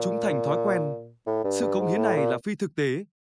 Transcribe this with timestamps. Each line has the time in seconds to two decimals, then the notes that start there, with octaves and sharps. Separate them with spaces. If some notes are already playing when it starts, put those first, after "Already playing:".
Already playing: A#2
1.26 A2
1.44 G2
1.62 G2
1.80 G#2
1.98 A2
2.16 A#2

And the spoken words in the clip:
chúng thành thói quen. Sự cống hiến này là phi thực tế,